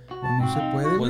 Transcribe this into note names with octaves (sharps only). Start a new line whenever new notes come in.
F#4
A5
G#2 C4 F#4
D#4 F5
F#4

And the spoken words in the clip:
Pues no se puede, güey.